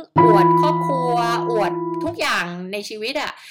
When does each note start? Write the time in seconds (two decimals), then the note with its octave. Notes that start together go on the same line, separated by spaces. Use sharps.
0.16 E3 F4 B5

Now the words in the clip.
อวดครอบครัวอวดทุกอย่างในชีวิตอะ